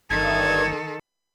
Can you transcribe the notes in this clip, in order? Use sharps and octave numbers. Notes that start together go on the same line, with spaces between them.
G1 D#3 A4 G#6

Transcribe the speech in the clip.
Um,